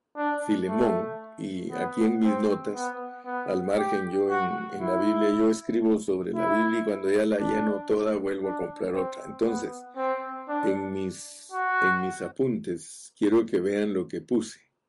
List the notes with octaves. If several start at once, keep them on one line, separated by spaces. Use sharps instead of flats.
D4
A3
B3
C4
B3
B3
G4
F#4
E4
E4
D4
D4
C4
B3
C4
D4
F#4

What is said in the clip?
Filemón, y aquí en mis notas, al margen yo en, en, la Biblia, yo escribo sobre la Biblia y cuando ya la lleno toda vuelvo a comprar otra. Entonces, en mis, en mis apuntes quiero que vean lo que puse.